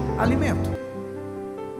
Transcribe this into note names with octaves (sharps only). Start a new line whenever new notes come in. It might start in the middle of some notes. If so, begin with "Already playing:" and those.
Already playing: C#2 B2
A4
F#1 F#2 E3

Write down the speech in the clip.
alimento.